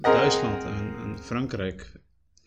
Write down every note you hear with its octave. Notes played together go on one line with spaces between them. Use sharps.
C4 G#4 A#4 D#5 F#5